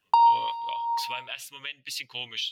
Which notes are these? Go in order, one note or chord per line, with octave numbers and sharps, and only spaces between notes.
A#5